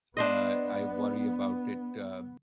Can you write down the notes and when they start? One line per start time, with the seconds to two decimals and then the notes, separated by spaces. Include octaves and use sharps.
0.17 B3 D4 C5 D#5